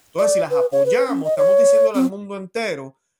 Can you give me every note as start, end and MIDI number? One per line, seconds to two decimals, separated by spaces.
0.19 0.40 74
0.50 0.66 71
0.72 0.85 73
0.86 1.04 71
1.09 1.21 61
1.24 1.37 75
1.38 1.86 73
1.94 2.05 60